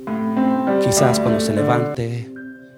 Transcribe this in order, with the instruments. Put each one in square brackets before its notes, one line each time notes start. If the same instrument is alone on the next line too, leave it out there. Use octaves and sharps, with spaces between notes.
[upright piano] A2
C4
G3
D2
A3
D3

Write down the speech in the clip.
Quizás cuando se levante,